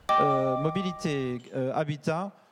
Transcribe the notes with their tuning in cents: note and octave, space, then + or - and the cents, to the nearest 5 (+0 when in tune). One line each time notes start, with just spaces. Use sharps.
D#5 +0 G5 +0 D6 +0